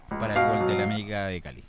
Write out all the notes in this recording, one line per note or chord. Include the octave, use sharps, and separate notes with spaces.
C#2
B2 F5
F#3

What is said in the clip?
para el gol de la América de Cali.